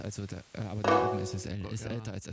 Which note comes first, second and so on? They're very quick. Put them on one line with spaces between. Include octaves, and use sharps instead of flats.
F#3 E3 F#4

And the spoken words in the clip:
Also, da, äh, aber nee, OpenSSL ist Ja, älter als ja.